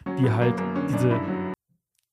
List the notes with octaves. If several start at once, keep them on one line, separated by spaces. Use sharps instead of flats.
F#3 C#4
F#3 B3
F#2 A#3
F#2 A#3
D3 C#4
F#2 D4
G2 E4
F#3